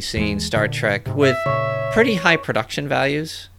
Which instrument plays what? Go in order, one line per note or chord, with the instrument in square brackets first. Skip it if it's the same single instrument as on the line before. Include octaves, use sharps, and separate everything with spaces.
[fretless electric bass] D#2 E3 G#3
A#2 D3
G#2 C3
[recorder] E5
[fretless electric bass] A#2 C#3 [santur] C#5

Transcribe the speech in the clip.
seen Star Trek with pretty high production values.